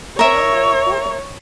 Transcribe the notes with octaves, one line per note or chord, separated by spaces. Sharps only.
A#4 C#5 E5